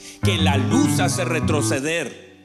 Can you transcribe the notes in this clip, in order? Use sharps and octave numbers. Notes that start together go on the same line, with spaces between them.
G#2
F#2
G#2
E3
D3
C#3
B2
F#2
G#2
A2